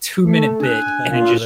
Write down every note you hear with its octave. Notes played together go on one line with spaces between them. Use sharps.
A3
D4 G#5 F#6
F4